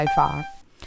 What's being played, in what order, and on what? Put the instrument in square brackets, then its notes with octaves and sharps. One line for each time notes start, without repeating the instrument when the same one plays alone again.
[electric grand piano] G5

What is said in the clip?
i fare.